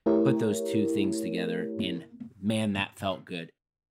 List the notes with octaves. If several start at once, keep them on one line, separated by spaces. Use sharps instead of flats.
A3 E4 G4 A#4 C#5